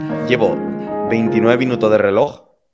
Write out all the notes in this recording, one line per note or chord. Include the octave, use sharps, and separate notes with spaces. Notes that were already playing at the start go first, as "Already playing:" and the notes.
Already playing: D#3
A#3 D#4 C#5
F3
G#3 C#4
G#3
D#4 G#4
C#3
F3 G#3 F4 A#4
C#3
F3 A#3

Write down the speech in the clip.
Llevo 29 minutos de reloj